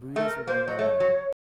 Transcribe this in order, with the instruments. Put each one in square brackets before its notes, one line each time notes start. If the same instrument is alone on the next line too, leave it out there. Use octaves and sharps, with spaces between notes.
[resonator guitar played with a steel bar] A3 [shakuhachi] A#4
[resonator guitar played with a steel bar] A#3 [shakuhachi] C5
[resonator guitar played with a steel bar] F#3 [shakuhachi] D#5
[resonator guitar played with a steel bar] A3 [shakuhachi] C#5
[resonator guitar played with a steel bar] F#3